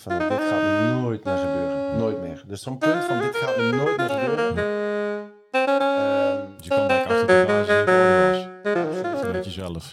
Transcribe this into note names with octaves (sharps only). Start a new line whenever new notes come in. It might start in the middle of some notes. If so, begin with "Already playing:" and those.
F4
D#4
C4
D#4
C#4
D#4
F4
F4
G#4
A#4
C5
A#4
G#4
G#4
F4
C#4
C4
A#3
A#3
G#3
C4
C#4
C#4
C#4
C4
A#3
F#3
G#3
G#3
F#3
G#3
F3
D#3
F#3
F4
C#4
A#3
F#3